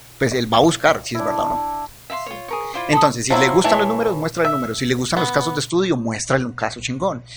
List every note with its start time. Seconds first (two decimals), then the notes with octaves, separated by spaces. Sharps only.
1.15 D4 E4
2.10 E5 F5 B5 C6
2.26 F4 C#5
2.48 G#4 A#4 C#6
2.74 E4 F4 C5 D5
2.92 A4 B5 C6 D#6
3.30 F3 F#3 E4
3.64 E3 A3 C#5
4.45 E5
5.17 B3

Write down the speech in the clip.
pues él va a buscar si es verdad o no. Entonces, si le gustan los números, muéstrale números. Si le gustan los casos de estudio, muéstrale un caso chingón.